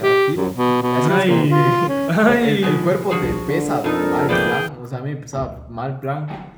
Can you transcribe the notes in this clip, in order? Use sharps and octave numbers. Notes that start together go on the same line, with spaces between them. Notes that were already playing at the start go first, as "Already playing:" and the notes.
G4
F#2
B2
B2
G3
A#2
F4
C#4
B2 G#3
G2 F3 F#4 G#4
D3
F2 B2 D4 D#4 A4 A#4
G#2 F3 A3 A#3 G#4 B4 D5 G5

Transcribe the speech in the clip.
activo, ya sientes Ay. como que Ay. el, el cuerpo te pesa mal plan, o sea, a mí me pesaba mal plan